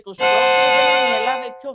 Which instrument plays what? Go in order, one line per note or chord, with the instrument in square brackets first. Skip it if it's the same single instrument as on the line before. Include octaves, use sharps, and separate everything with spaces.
[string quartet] C5 F#5 A5 D#6